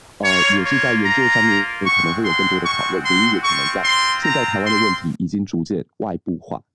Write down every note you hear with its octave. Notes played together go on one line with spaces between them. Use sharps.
A#3 F4 C#5
C#5
A#5
G#3 C4 F#4 C#6
C6
C#6
C6
C4 F4 C#6
C6
A#5
C6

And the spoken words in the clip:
呃，也是在研究上面，也可能会有更多的讨论。原因也可能在现在台湾的问题已经逐渐外部化。